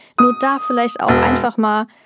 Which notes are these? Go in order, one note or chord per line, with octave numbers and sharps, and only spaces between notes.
D#6
E1